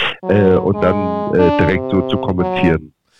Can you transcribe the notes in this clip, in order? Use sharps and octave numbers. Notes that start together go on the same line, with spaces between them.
F#3
G#3
D4
C3
F#3